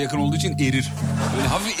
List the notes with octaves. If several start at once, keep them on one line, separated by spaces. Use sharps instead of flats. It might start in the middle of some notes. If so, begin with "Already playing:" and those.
Already playing: F5
F#2 D3 G#3
F#2 C#3 F3 A3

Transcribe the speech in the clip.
yakın olduğu için erir. Böyle hafif